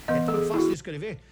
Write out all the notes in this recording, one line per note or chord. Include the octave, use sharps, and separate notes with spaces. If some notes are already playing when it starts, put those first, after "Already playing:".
E3 B3 D#5
A4
G#4
E4
F#4